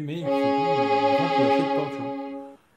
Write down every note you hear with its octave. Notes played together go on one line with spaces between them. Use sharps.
C#4 G#4